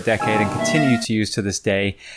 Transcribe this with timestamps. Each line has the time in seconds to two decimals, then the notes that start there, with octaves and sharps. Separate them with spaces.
0.20 G2 B2 D#3 G#5 E6
0.58 A#3 E5
0.74 F5 A#6 E7